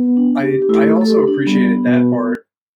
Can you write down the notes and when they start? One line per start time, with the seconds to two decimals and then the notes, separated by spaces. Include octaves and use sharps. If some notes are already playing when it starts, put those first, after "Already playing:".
Already playing: B3
0.17 D4
0.43 G4
0.62 G4
0.69 A3 E4
0.89 A4
1.01 A4
1.08 G4
1.28 D4
1.47 G3 B3
1.86 B2